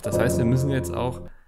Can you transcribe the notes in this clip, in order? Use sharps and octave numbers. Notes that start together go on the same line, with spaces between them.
D5
F2 C#3 F#3 A3 C4 D#5